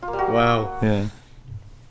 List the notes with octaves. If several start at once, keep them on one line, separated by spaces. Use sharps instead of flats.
F4
A#3
G3
F#4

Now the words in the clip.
Wow. Yeah.